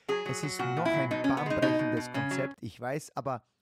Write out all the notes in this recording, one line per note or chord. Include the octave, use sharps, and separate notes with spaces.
F#3 G#4
F#3
F#3
A#2 F#4
A#2
E4
F#3
B2 D#4
C#4
B2
B3
G#3 D#4
B2 D#4
B2
B2
C#3 C#4
F#3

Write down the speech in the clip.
Das ist noch ein bahnbrechendes Konzept, ich weiß, aber